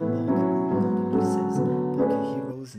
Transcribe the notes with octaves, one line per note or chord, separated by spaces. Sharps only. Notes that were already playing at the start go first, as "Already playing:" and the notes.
Already playing: A2 E3 B3 E4 B4
F#3 C#4 E4
G#2 F#3 B3
G#2 F#3 C#4 F#4 A4
D3 F#3 B3
A3 C#4 G#4 B4 D5